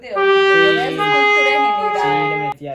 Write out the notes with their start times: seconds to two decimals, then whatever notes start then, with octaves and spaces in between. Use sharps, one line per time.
0.18 G4
1.00 G#4
1.83 G#4